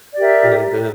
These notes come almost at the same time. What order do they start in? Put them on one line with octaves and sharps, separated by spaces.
D5 G4 A#4 E5